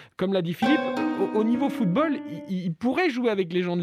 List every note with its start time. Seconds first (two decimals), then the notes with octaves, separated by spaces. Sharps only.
0.62 B3 C5 C#5 G5
0.97 D#4
1.54 C#4
1.96 D4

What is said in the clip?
comme l'a dit Philippe, euh, au, niveau football, ils, pourraient jouer avec les gens de